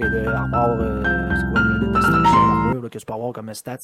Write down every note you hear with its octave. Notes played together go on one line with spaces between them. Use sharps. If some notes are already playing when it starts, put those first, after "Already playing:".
C2 G6
C3 F6
C2 E6
C2
F3 G6
C2 G6
A2 F6
G3
E6
E3 F6
E6
A#5
A2 C6